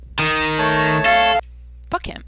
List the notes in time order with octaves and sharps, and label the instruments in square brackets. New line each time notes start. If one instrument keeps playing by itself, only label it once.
[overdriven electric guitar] D#3 [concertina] D#6
[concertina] A3 C#5 A5
[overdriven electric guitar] A4 [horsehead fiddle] F5